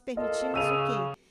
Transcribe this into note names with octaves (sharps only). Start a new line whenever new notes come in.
A#3 F4 A4 D#5
C#3 E6 D#7 F7